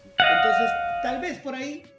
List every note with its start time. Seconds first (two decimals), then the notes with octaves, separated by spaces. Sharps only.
0.20 D#5 F5 F#5